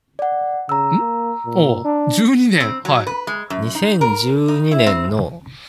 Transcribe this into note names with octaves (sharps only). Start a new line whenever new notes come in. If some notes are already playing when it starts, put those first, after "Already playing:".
D5 F#5
C#3 A#5 E6
A#3
A#2
D4
C4
F#3
B4
G#3
F#2
D#4
A#4
D#4
E4
C4